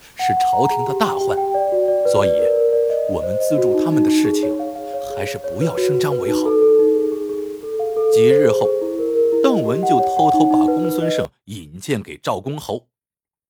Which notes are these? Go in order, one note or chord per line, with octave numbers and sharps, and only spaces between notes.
F#5
F#5
A#5
G#4
G4
G5
G4
G5
D5
F#4
D5
B4
D5
A#4
A#4
D5
D#5
D#5
C5
D#5
F#4
D#4
D#4
D#4
G#4
C#5
F5
F5
C#5
G#4
C#5
C#5
B4
F#4
F#4
B4
D#4
A4
A4
D#4
G#4
G#4
G#4
G#4
A4
F5
A4
A4
C5
G#4
G#4
E4
A#4
A#4
E4
D#5
G4
F#5
C#5
F#5
D#4
D#4
B4
B4
D#5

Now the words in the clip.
是朝廷的大患，所以，我们资助他们的事情，还是不要声张为好。几日后，邓文就偷偷把公孙胜引荐给赵公侯。